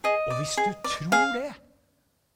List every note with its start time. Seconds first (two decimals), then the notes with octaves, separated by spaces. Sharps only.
0.04 G#4 D#5
0.30 D5
0.57 G#4
0.84 D5
1.12 G#4 F5